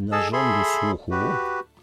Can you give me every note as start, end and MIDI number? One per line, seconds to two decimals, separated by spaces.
0.12 0.28 68
0.12 0.28 69
0.12 0.28 75
0.12 0.28 81
0.12 0.28 88
0.33 0.91 68
0.33 0.91 69
0.33 0.91 76
0.33 0.91 83
0.33 0.91 84
1.11 1.60 66
1.11 1.60 67
1.11 1.60 71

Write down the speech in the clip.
narządu słuchu,